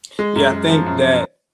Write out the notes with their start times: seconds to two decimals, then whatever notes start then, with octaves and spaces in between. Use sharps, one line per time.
0.19 G#3
0.35 F#2
0.52 G#3
0.69 F3
0.86 F#2
1.03 F3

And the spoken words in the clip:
Yeah, I think that